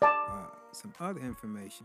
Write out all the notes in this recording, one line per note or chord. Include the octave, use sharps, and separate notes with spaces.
D5 A5